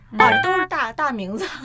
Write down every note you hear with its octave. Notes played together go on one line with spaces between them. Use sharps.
A4
G5
F#4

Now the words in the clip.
啊，都是大大名字，